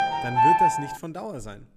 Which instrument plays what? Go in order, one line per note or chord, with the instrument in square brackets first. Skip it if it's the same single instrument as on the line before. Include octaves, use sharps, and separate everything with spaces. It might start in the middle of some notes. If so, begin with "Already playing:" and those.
Already playing: [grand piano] G5
[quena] A#5
A5